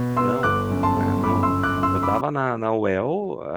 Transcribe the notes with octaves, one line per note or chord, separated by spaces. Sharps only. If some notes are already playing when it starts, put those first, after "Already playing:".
Already playing: B2
B3 C6 E6
G1 D6 F#6
F#2
A5 C6
G1
F#2 B5 D6
C6 E6
G1
D6 F#6
F#2
C6 E6
B5 D6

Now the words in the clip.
não, né? Não. Eu estava na, na UEL,